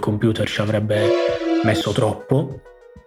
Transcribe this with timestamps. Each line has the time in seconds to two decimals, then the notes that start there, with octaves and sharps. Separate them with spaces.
0.91 F4 B4 C#5 D5 E5
1.34 E4 F5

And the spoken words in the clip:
computer ci avrebbe messo troppo,